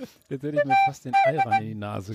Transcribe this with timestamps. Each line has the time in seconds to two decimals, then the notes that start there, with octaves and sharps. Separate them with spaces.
0.56 D5
0.70 G5
1.13 G5
1.24 E5
1.38 G5
1.51 G5